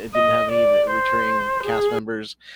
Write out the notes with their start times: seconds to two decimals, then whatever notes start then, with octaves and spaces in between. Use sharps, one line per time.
0.14 D#5
0.52 D5
0.90 C5
1.64 G#4